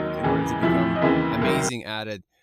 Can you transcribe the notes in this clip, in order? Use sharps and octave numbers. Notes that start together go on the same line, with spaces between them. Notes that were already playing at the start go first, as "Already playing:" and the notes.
Already playing: D#2 D#3 F#3 D#4
E2 C#3 E3
E2 C3 F3 E4 E5
D#5
D#2 C#3 E3 E4 E5
C2 C3 D#3 F#3